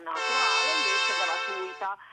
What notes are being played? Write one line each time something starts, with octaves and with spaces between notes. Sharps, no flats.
F#4 A4 C5